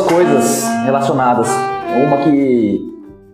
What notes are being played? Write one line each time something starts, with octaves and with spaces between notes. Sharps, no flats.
A#3
A#3
G4
F4